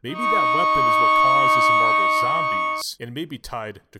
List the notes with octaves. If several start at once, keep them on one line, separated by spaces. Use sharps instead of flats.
D#4 C#6